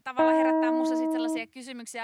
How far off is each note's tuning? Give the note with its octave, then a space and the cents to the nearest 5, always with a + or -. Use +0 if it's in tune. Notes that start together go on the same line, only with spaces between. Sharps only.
D#4 +40